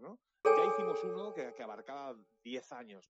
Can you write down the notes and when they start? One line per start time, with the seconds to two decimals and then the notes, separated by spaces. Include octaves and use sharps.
0.45 G#4 A4 C#5 G5 G#5